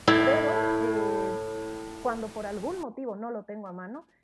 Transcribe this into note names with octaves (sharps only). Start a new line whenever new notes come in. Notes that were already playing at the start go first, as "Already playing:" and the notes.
A2 E4